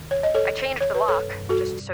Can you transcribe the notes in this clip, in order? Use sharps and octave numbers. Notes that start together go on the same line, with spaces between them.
C#5
D#5
A4 C#5
C#5
B4
A4 C#5
F#4 A4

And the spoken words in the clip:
I changed the lock, just so